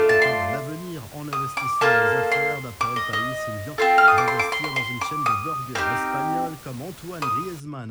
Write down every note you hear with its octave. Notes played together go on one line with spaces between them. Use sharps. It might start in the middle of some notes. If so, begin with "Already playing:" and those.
Already playing: A3 D4 F4
A5
C6
D#6
D6
A#3 F4 A4 A5
C6
D6
D#5
D#5
C4 F4 A4
F6
D#6
D6
C6
D6
C6
C6
C6
D6
D#6
C4 D#4 G4 F6
D#6